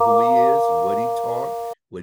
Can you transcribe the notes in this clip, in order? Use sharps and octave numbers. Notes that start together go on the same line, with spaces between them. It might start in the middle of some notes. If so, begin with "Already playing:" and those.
Already playing: A#4 F5 A#5 D6